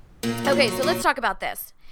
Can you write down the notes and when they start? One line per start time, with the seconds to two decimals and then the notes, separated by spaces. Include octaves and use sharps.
0.23 A#2 A#3
0.45 F#3
0.52 A#2
0.68 F#3
0.82 A#2 F#3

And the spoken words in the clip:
Okay, so let's talk about this.